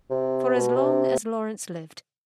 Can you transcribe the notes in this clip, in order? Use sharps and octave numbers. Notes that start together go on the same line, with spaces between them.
C3
B2
C3